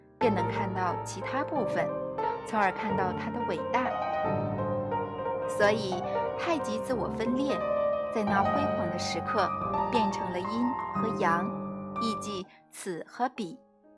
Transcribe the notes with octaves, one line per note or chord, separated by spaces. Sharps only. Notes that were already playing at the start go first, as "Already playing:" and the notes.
A#1 A2 G3 A4
A#4
A#4
A4
C5
C2 C3 D#3 D5
D5
C5
A4
A#4
A4
A4
F#2 D3 A3 A#4
A#4
C5
F#5
D#5
G5
D#5
A1 G2 D3 F#3 A4
C5
A#4
C5
A#4
C5
C2 C3 G3
F#5
D5
A#4
C5
C5
D2 C3 F#3 A3
C5
D#5
D5
D5
D#5
G1 F#2 F#3 A3 G5
F#5
D#5
F#5
D#6
D6
D#6
A#1 A#2 G3 D6
A5
A#5
A5
A#5
C6
A#5
C6
G1 G2 D#3 G3 D#6
D6
D6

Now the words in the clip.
便能看到其他部分，从而看到它的伟大。所以，太极自我分裂，在那辉煌的时刻，变成了阴和阳，亦即此和彼。